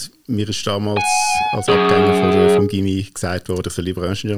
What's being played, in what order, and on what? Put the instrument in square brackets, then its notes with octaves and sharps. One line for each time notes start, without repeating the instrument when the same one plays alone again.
[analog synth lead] F#5 [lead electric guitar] G#5
[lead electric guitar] F#2 [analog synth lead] G#4